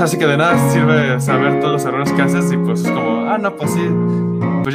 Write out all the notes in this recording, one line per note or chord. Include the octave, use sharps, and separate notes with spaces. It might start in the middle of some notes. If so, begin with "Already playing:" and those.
Already playing: A#3 C#4 F4
C#3 A#3 C#4 A#4 C#5
G#3 C#4 F4
F3 G#3 C#4
A#3 D#4 C#5
A#2 F3 G#3
A#2 F3 C#4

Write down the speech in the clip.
así que de nada sirve saber todos los errores que haces y pues es como, ah, no, pues sí, pues